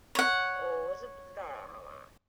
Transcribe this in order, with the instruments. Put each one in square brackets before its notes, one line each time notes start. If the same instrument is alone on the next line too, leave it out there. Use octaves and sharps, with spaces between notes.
[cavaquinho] C#5 F#5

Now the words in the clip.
我我是不知道啦，好吗？